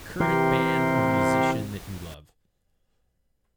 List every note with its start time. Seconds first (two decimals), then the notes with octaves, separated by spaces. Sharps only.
0.20 C3 E3 G4 A#4 C6